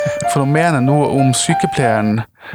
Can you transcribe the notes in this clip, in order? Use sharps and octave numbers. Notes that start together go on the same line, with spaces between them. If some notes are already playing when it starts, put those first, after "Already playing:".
Already playing: D5
F5
F5
D5
F5
G5
F5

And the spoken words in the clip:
for å mene noe om sykepleieren